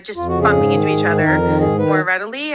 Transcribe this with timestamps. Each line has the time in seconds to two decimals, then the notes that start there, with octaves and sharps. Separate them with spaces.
0.16 F2 F4
0.28 F#4
0.35 C#3
0.41 G#4
0.52 G#2
0.70 D#3
0.89 G#2
1.06 D#3
1.25 F2 A#4
1.43 D#3
1.60 G#2 G#4
1.78 D#3 B4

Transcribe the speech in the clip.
just bumping into each other more readily.